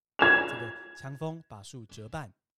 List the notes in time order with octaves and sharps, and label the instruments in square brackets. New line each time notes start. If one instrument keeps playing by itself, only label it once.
[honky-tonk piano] G#6 E7 F7